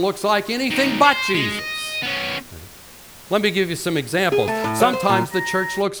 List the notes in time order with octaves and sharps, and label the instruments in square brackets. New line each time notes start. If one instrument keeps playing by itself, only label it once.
[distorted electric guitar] B1 D#3
C5
G#3
D#5
B3 C#4
[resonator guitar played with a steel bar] G#4
A3
A2
F#3
C5
A#2
[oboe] A#5